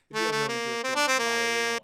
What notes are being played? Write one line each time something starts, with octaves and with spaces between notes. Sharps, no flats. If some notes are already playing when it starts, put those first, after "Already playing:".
A3
A3
A#3
C4
D4
C4
A#3